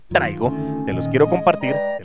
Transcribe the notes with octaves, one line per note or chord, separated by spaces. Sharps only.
F#2 D#3 F4
D3 D#3 A3 C#4
A#2 D#3 D#5
G#3
B4 D5 G5 A#5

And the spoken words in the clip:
traigo, te los quiero compartir de